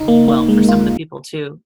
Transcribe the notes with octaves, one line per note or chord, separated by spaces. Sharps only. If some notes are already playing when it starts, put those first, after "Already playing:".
Already playing: D#2 C#3 D#4
A#3
A#3
G#3
F4